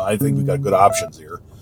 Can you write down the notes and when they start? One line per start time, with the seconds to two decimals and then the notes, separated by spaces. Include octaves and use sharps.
0.21 C#3
0.90 E5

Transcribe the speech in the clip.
I think we got good options here.